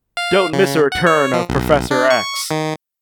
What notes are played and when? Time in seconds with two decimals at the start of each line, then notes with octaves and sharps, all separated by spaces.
0.17 F5
0.53 C#3
0.92 F#5
1.07 C#5
1.33 F3
1.49 B1
1.91 D4
2.10 C#6
2.51 D#3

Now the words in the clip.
don't miss a return of Professor X.